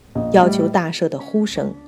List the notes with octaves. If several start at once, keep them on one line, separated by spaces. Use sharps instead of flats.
A#1 D#5
A2 G3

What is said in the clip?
要求大赦的呼声